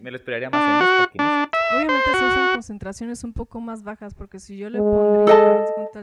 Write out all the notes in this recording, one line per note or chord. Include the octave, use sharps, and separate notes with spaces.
D4
F#4
D4
E5
C5
F#4
G#3
A4 D#5 A5